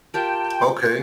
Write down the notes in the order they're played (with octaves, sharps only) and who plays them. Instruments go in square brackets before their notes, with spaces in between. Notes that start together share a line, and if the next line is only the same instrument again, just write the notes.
[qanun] F4 G4 A#4 [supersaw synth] G5 [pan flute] A5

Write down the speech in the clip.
אוקיי.